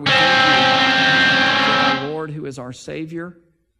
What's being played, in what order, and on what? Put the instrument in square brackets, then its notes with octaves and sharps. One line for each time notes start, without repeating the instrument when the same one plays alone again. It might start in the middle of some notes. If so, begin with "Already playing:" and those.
[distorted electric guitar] C4 C#4